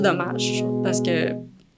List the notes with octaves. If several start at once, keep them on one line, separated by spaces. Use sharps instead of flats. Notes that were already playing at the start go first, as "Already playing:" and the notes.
Already playing: C#3 F#3
B2 G#3
D#5
D#5
D#5